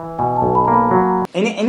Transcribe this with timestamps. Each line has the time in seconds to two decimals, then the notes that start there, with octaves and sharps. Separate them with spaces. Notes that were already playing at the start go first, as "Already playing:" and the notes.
Already playing: E3
0.19 B2 G#5
0.36 A5
0.42 B1
0.55 B5
0.65 A#3 A#5
0.74 B5
0.91 F#3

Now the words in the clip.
en,